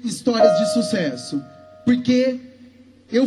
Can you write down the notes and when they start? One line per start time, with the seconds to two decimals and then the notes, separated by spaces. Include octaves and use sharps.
0.39 D#5 F5